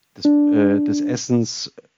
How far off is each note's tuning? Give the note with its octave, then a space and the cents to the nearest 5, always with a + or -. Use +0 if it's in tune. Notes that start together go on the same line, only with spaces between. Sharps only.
D4 -5